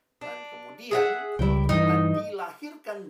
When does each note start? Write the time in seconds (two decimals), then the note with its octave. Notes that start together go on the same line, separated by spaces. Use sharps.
0.21 D4
0.91 G#4 E5 F#5
1.39 C#2 F3 G3 E4 G5
1.69 G2 E3 D#4